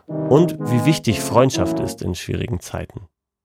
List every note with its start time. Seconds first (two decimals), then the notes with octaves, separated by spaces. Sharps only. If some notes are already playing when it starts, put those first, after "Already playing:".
0.10 C3 D#3 E3 G3 D#4
0.58 D#3 G#3 B3
1.05 C#3 F3 A3 C4
1.53 A2 E3 F#3 A#3 C#4 E4